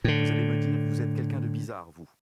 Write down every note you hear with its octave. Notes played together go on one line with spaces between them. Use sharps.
A2 D3